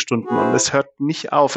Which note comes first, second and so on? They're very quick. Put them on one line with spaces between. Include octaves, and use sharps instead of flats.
F#4 G#4 B4 E4 C5